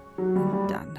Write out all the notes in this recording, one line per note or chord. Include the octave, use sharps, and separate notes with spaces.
F#3
G3
G3